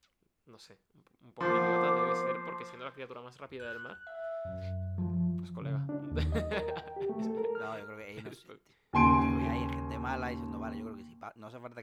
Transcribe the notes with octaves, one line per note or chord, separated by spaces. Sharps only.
F3 A#3 B3 C5 C6 D6 G6 C7
F#6
E5
F#2
F3
C#3
D4
D#2
D#5
A#4
G5
G4
A3
A4
A#4
F6
D#2 C#3 G#5 C6 D7